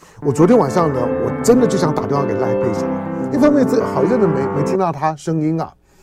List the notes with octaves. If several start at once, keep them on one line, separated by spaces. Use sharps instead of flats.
D3
A3 D4 A4 C5
D3
A3 D4 A4 C5
E2
D3 C4 A4 C5
E2
D3 C4 A4 C5
C3
A3 D4 C5
C3
A3 D4 C5
G2
G3 D4 C5
G2
G3 D4 C5
G2
E3 C4
G2
E3 C4
C3
A3 D4
C3
A3 D4
G2
E3 G3 E4
G2
E3 G3 E4
G2
E3 C4 A4 C5